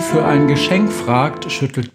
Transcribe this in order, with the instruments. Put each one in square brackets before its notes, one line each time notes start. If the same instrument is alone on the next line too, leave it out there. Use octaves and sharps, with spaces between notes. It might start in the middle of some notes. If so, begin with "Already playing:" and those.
Already playing: [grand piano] E4
[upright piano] D3 A3 [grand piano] F4
[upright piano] E2 [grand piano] A4
[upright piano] D3 F3 A3 D4
E3
B3 F4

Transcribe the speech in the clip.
für ein Geschenk fragt, schüttelt